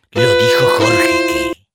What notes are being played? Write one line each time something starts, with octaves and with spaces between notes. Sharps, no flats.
F4 B4
E4 C5
F4
E4